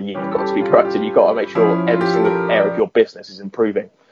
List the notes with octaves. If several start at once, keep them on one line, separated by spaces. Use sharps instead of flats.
E3 G3 C#4 G4
A4
G4
F4
G4
F3 C#4 E4
F4
G4
A4
A#4
D5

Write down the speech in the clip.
You've got to be proactive. You've got to make sure every single area of your business is improving.